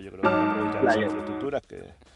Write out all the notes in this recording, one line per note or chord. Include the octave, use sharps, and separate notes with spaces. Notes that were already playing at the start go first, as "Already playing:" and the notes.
G#2 F#3 D#4 A5 D6 F6